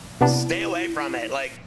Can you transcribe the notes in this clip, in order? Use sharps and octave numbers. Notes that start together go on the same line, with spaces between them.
C3 B3 D4 E4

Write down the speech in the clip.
Stay away from it. Like